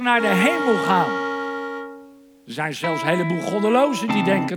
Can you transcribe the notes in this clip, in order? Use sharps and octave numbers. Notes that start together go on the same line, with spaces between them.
C#4 A#4
E4
C#3 E3 C4 D#4 A5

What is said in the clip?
naar de hemel gaan. Er zijn zelfs een heleboel goddelozen die denken